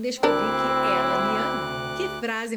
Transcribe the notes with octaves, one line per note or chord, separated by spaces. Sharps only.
D2 C4 D4 E4 A#4 D6 F#6